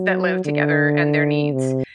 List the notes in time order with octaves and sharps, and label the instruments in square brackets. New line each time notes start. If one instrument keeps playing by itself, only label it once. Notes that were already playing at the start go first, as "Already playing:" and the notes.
Already playing: [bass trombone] F#3
D3
C3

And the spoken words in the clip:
that live together and their needs.